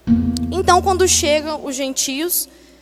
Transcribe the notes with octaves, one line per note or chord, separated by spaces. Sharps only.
E2 A#3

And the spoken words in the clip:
Então, quando chegam os gentios